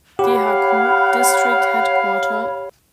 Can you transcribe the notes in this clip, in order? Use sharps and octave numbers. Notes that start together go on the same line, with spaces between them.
G4 C#5 F5 F#5 B5